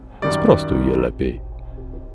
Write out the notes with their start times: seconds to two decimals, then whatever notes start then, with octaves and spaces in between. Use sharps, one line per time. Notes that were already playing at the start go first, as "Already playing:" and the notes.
0.22 F#2 D#3 G3 D5